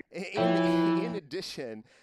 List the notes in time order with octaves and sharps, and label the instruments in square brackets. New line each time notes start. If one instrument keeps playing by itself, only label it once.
[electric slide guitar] E3 E4 [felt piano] F3 C#5 G5